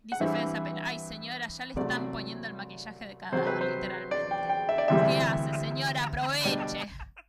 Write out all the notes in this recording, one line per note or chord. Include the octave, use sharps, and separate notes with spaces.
F#5
G2 E3 G3 C4 E4 E5
C2 C3 F#3 A3 D5
C3 F#3 C4 C5
B4
C5
D5
G5
G5
E5
D5
D2 C3 E3 G3 E5
B2 G3 D4 D5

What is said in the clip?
Dice Fede Zapel, ay señora, ya le están poniendo el maquillaje de cadáver, literalmente. ¿Qué hace, señora? Aproveche.